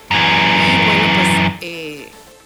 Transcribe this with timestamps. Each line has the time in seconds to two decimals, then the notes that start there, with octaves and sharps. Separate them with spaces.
0.11 F#2 E3